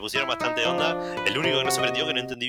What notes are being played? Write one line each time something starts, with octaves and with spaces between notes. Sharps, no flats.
E4
D#4
F3
D4
B4
C3
F#4
D#5